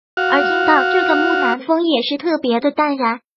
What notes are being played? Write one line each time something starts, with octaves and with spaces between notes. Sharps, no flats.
F#4 F5